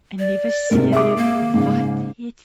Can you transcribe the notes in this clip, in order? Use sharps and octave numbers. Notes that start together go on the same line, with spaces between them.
D5
G#2 C3 A#4
G#4 E5 D6
A#3
G#2 C#3